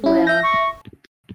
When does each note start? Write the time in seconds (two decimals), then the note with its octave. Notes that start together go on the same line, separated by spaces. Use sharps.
0.04 C#4 E4
0.27 E5 G6 A#6
0.43 C#6